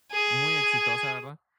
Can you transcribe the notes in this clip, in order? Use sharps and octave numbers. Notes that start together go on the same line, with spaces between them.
G#4